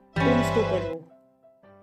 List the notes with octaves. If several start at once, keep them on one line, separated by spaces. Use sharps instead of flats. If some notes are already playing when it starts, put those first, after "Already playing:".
G1 E3 G3 C#4 B4 C5 E5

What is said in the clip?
तुम स्टुपिड हो।